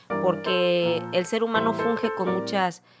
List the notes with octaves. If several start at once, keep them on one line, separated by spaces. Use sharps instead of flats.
G2 E3 G3 A#4 D5
A4 C5
A#2 F3 A#3
A2 E3 G3 A#3 C5 E5
A4 C5
A4 C5
A2 G3 C4 A#4 D5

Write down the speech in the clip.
porque el ser humano funge con muchas